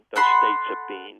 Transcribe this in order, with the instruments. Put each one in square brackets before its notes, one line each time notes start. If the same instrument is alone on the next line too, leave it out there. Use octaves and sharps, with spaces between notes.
[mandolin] A4 F#5 B5 C6